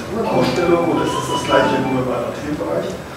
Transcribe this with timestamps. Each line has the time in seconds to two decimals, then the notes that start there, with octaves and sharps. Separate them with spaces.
0.25 A5
0.31 E2 C3 F#3 B3 G5
0.95 B5
1.06 B5
1.12 C6
1.24 C6
1.28 B5
1.44 B5
1.60 F#2 F#3 A3 A5
1.83 G5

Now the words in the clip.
anderen Ausstellungen oder ist das das gleiche nur im anderen Themenbereich?